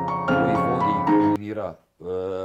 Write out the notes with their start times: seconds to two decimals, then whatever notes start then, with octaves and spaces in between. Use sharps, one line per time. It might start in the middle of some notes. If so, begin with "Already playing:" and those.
Already playing: F2 C#3 F3 A#5
0.08 C#6
0.28 F2 C#3 F3 F6
0.55 C#6
0.80 B5
1.07 G#2 D#3 A#5